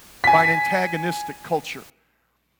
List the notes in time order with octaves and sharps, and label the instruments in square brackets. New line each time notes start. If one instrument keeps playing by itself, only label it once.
[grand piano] G#5 B6